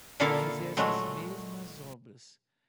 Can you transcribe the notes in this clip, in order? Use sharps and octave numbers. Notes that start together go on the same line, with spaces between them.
A#2 D3 A#3 E4 A4 F5
A#2 F#3 G#3 A3